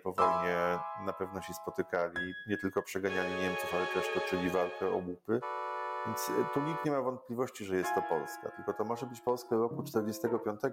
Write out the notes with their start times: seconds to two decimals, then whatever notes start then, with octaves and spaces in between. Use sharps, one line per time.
0.18 E5 G#5 B5 C6 D6 E6
2.16 G#6
3.06 F#4 G#4 A4 C#5 D#5 G#5
5.42 F#4 A4 B4 D5
7.82 E4 F4 G#5
9.71 C#3 F3 D#4
9.94 E4 C5
10.26 E4 A4 A#4 C5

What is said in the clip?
po wojnie na pewno się spotykali, nie tylko przeganiali Niemców, ale też toczyli walkę o łupy. Więc y, tu nikt nie ma wątpliwości, że jest to Polska. Tylko to może być Polska roku 45,